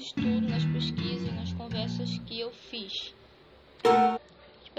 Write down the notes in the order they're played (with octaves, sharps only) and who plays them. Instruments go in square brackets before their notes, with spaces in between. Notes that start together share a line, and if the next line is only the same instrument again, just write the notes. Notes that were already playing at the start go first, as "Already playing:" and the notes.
[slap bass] F#2 A3 C#4
D#2 D#3 E3 G3
F#2 E3 F3
F2
A#1
[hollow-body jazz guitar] A3 A4 A#4 [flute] F#5